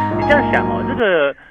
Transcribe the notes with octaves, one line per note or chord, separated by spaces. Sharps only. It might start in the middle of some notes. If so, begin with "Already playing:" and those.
Already playing: G#2 A#5
A#1
G#5
A#3
F#3